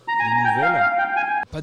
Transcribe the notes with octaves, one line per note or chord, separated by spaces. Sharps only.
A#5
G#5
A#5
G5
F5
F5
G5
G#5